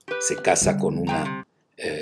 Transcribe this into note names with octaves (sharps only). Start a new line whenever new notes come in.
G4 B4
D3 G3
F2 G5 A#5
C3